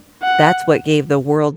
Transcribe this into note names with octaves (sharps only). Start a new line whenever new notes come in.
F#5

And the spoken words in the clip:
That's what gave the world